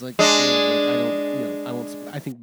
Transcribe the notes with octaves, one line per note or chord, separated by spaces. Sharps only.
G#3 D4